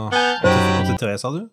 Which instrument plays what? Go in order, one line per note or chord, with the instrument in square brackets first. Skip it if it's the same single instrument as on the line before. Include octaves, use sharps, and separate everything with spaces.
[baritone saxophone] B3 [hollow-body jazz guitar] F#5 G#5 [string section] A5 F6 G6
[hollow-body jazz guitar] F#2 D#4 [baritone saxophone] F#3 [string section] G4 G5 B5 [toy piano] C5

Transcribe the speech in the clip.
80 83, sa du?